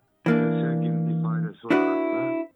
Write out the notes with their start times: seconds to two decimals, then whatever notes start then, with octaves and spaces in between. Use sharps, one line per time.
0.26 E3 A#3 D4
1.70 D4 E4 F#4 B4